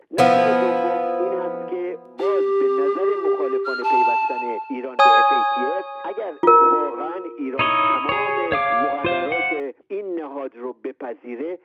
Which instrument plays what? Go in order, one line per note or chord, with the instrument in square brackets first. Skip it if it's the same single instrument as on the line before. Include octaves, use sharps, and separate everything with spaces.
[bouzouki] F3 B3 E4
[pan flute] G4
F6
A5
[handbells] C#5 G#5 D#6
[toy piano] F4 A#4
[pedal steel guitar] D#4 E4 C#5 D#5
G#4 C#5
C#5 F5 D6
F4 C5 F5
F#5